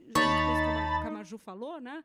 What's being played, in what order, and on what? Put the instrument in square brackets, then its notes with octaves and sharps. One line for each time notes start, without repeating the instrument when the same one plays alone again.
[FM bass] D#2 [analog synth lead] D#4 [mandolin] C#5 [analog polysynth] A5 B5 A6